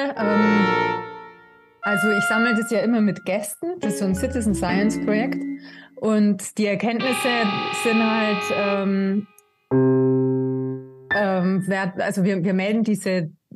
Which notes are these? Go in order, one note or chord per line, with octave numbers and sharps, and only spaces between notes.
A#1 F#3 A4 A#4
F5
C#4 G#4
E2 F#6
C2 E4
F3 A3 C#4 D4 B6 C7
G4 G#4
C3
A6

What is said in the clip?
Ähm, also ich sammle das ja immer mit Gästen. Das ist so ein Citizen Science Projekt. Und die Erkenntnisse sind halt, ähm, ähm, also wir, wir melden diese